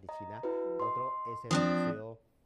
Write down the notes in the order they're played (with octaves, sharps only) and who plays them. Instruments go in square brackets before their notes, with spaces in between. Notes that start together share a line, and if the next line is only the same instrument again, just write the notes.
[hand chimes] D#5 A#5
E4 F#4 B4
D#5 C6
[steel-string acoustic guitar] F3 C4 D4 [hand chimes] D#6 F#6